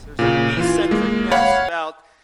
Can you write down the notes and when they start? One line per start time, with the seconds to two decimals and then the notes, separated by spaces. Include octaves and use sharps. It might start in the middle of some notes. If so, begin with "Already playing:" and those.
0.19 A#2 C#3
0.57 E3 F4
0.91 G#3 A#3
1.31 C#5 F5 F#5 B5